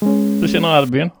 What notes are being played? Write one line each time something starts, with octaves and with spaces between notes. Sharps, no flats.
G#3 C#4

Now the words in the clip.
Så känner Albin.